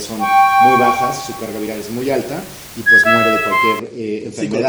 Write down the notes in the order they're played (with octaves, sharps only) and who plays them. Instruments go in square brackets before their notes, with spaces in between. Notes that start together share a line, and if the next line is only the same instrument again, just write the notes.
[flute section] G5 C#6
[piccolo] G#6
E5
C6